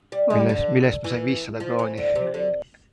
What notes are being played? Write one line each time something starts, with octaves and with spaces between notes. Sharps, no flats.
G3
D3
D3
E3
F3
E3
D3
C3
D3